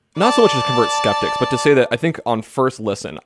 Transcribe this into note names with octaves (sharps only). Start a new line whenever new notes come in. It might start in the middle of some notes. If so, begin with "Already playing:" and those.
D5 A5